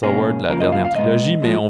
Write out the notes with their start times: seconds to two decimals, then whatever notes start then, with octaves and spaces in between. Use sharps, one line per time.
0.03 B1 B2 A#3 C#4 G#4
0.49 F#2 C#3 F3 A#3 A#4
0.60 D#5
0.72 F5
0.85 F5
0.95 B1 B2 G#3 B3 D#5
1.42 A#2 F3 G#3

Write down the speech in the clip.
Howard, la dernière trilogie, mais on